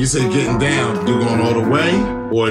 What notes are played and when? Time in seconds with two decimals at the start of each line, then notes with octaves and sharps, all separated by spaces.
0.19 F#3 F#4
0.38 E4
0.48 G2 F4
0.66 E4
0.76 G#3 F4
1.05 B3 F#4
1.34 G#2 E4
1.63 F3 C#4
1.73 D4
1.82 C#4
1.92 B3 C4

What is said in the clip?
you say getting down, you going all the way, or